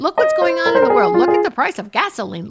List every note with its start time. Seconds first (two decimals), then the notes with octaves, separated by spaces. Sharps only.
0.18 D#5
0.41 C5
0.66 A#4
0.75 C5
0.82 A#4
0.90 G#4
1.14 F4
1.28 G#4